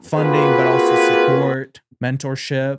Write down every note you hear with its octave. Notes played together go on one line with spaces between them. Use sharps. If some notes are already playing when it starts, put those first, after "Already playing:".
A#3 C4 F4 F#4 G#4 B4